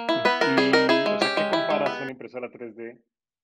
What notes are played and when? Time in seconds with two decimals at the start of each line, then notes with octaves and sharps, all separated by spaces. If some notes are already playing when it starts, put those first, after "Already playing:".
Already playing: A#3
0.09 E4
0.25 B3 B4
0.41 E3 A#4
0.57 G3 G#4
0.73 D#4 A#4
0.89 E4 G#4
1.06 G#3
1.21 C#4 G4
1.37 G#3
1.53 E4
1.70 G#3
1.86 B3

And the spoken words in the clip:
Y, o sea, ¿qué comparas una impresora 3D